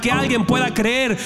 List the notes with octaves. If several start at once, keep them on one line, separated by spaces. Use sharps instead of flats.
F2 D3 F3 G#3 C#6
D3 F3 G#3